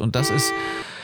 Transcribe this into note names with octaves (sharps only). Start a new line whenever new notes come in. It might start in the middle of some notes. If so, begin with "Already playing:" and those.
E4 G4 A4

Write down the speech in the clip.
Und das ist,